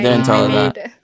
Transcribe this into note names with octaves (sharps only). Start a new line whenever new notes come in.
C3